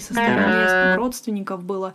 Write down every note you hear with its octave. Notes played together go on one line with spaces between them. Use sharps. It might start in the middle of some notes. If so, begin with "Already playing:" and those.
A#3
B2
G2
F#3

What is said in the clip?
со стороны там, родственников было.